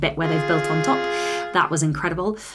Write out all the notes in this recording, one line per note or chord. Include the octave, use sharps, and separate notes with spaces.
F4 G#4